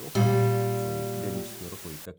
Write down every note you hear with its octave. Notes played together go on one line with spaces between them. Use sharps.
A#2 G3